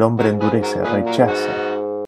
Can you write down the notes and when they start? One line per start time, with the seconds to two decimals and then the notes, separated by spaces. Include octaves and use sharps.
0.18 G#2 F#4 A#4
0.40 G#4 B4
0.62 F#4 A#4
0.84 A#2 G#4 B4
1.06 F#4 A#4
1.17 G#2
1.28 D#4 F#4
1.50 G#2